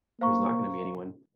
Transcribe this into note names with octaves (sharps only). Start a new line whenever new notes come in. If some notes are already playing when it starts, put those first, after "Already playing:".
A#3 C5 F5 A#5 C#6